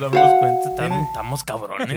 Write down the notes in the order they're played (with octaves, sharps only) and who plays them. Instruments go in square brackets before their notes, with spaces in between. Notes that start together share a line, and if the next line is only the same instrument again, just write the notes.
[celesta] F#4 [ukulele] C5 F5 F#5
[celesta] A5